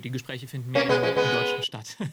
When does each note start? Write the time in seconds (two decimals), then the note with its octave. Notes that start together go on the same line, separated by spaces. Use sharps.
0.75 A#3 C#4
0.89 G#3 B3
1.03 F3 G#3
1.16 G#3 B3